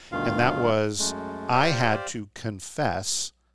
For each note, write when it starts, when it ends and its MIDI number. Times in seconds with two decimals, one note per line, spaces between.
0.12 0.70 38
0.12 0.70 43
0.12 0.70 47
0.12 0.70 51
0.12 0.70 65
0.12 0.70 77
0.99 1.52 42
0.99 1.52 56
0.99 1.52 57
1.53 2.07 67
1.53 2.07 72
1.53 2.07 74
1.53 2.07 77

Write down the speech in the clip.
and that was I had to confess